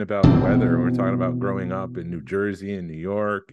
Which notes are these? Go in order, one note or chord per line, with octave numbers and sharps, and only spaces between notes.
B2 E3 C4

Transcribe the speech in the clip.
about weather and we were talking about growing up in New Jersey and New York